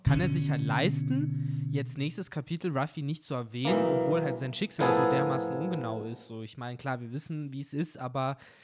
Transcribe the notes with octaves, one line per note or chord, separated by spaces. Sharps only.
B2 D3 C#4
B1 E3 A#3
A2 F3 A#3 B3 G#4 A4